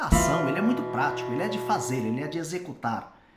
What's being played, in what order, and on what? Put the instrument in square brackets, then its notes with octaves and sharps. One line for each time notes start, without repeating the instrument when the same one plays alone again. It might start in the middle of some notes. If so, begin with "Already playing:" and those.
[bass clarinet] B2 [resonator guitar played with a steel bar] E3 F4 [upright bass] C4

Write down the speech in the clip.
a ação, ele é muito prático, ele é de fazer, ele é de executar,